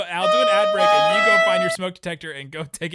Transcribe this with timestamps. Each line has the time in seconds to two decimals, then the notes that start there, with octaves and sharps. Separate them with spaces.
0.21 D#5
0.78 D#5 G#5
1.11 E5